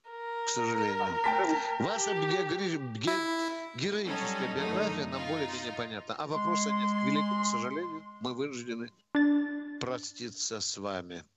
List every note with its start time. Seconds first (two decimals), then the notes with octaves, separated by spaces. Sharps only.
0.11 A#4
1.24 G5 A5 B6
1.97 G4
3.07 E4
4.06 F#3 G3 C#4 D#4 A4
4.57 F#2 D3 A3 D#4
5.12 D#4 F4
6.34 G#3 C6
9.15 D4 A6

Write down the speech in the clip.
К сожалению. Ваша героическая биография нам более-менее понятна. А вопроса нет. К великому сожалению, мы вынуждены проститься с вами.